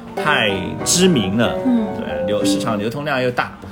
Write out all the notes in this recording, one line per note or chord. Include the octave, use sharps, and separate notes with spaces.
G3 F#5
D#4 G5
B2 F#5
G5
B2
G5
F#3 E5
G5
A3
F#5
C4
G2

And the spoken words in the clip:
太知名了，嗯，对，流市场流通量又大，